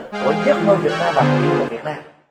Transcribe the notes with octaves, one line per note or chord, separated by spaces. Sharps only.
G#3 G#4 F5 G5
E3 F4
G5 A#5 C#6 E6 F#6 G#6
D3 B3 D4 F4 G#4 C5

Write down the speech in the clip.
của giấc mơ Việt Nam và hiện thực Việt Nam.